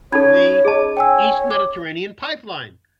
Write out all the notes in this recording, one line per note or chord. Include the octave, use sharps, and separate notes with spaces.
C#4 D#4 A4 C#5 B5 G#6
G#4 D#5 A5
C#5 G5 G#5 E6
D6